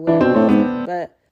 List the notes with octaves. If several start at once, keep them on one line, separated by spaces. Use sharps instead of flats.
E3 D4
B2 C4
A2 C4
G#2 B3